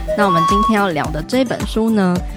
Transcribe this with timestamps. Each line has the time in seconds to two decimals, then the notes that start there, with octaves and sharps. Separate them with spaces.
0.08 D#5
0.18 D5
0.28 C#6